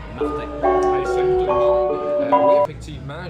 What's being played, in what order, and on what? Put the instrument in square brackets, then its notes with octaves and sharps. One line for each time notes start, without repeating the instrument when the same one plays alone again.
[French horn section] D4 [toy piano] A4
[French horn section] F#4 [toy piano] C#5 E5 G5 C#6
[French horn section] F#4 [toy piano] B4
[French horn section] F#4 [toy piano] D5 A5 C#6
[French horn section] D4 [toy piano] A4
[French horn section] C#4
[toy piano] D5 F#5 B5